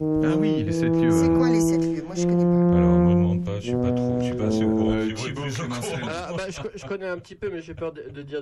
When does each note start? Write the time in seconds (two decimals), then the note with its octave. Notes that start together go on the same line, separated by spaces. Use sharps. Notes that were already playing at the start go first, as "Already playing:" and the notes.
Already playing: D#3
0.67 E3
2.16 F3
3.66 B2
4.40 A2